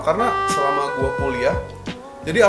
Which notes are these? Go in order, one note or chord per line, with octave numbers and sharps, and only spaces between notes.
G4
B4